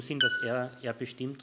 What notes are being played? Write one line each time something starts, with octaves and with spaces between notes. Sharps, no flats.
F#6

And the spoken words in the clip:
Sinn, dass er, er bestimmt